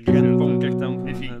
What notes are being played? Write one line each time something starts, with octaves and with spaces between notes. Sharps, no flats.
B2 F#3